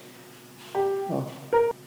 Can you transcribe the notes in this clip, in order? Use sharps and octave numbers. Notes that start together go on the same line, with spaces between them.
G4
A#4